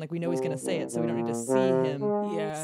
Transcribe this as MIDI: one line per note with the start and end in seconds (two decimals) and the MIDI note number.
0.24 0.53 48
0.61 0.85 36
0.92 1.39 46
1.48 1.91 48
2.00 2.47 56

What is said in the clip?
Like we know he's going to say it, so we don't need to see him Yeah.